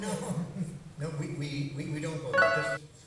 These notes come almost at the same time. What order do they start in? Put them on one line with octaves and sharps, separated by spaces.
C#5 F#6 E5